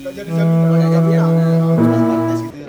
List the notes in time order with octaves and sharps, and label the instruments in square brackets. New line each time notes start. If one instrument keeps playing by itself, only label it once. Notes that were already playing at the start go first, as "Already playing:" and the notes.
[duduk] E3
[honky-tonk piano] A#2 [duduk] E4